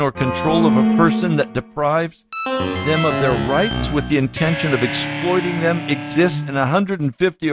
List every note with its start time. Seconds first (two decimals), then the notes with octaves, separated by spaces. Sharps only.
0.13 F2 F3 D#6
0.45 A3 A#3 F#4
2.33 E6
2.46 C4
2.60 F#2
2.76 C6
2.96 E5
3.11 C#3
3.30 C#2
3.50 G6
3.71 B1
4.37 D3 C#5